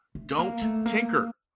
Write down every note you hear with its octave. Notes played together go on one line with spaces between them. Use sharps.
A3
A#3
A3
A#3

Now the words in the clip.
don't tinker.